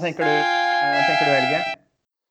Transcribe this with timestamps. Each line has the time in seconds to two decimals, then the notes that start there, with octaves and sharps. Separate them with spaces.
0.21 F4 F5 G5 G#5
0.93 E5 G5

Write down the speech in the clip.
tenker du, eh, tenker du Helge?